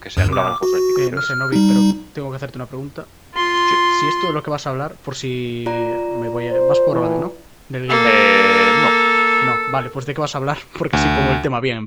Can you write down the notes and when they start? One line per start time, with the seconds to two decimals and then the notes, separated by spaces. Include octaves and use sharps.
0.17 E2 G2
0.33 D6
0.63 F#4
1.17 F6
1.52 G3 D#4
3.35 F4 C6
5.66 F4 D5 A#5
6.51 C5
6.90 A2 E3
7.89 A#3 A4
10.93 D2